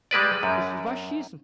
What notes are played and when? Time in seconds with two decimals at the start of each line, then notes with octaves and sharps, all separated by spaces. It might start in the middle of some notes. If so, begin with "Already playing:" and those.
0.11 G3 G#3 B4 D5
0.43 F#2